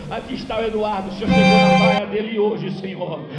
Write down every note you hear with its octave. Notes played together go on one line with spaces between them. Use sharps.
D#3 F#3 C5 G5